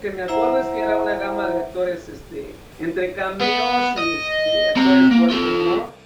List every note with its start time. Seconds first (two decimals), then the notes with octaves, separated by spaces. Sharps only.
0.28 E4 C5 E5 F#5 A#5
3.41 B3
3.98 D#5
4.76 C4 A#5
5.11 A#3
5.30 F4 A4